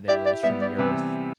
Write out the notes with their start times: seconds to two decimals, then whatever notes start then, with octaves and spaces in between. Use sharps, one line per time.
0.08 E4 G4 D5
0.26 D5
0.43 G3 B3 E5
0.61 D5
0.78 C3 E3 B4